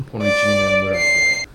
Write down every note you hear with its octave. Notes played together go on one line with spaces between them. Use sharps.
D5
C7